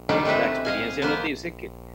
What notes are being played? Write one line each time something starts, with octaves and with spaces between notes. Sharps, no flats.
D3 D#3 F#3 G3 B3 D#4
G#3 A3 C4 B4 E5
D#5 F5 G#5
A#3 B3 B4 C5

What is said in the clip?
la experiencia nos dice que,